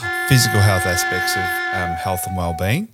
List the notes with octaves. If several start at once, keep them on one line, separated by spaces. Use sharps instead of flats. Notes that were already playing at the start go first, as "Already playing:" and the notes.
F4 F#5